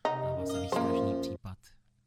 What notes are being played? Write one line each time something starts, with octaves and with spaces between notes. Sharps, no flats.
C3 D#4
F#2
D#5 F5
F#2 F3 A#3 C5